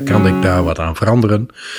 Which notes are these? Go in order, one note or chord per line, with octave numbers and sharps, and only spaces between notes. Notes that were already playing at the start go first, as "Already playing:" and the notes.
Already playing: C#3
F#3 C#4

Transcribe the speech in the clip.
Kan ik daar wat aan veranderen?